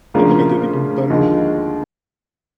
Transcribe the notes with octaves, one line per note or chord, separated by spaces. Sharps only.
D2 C#3 F3 A#3 D4
D#2 D3 F3 G#3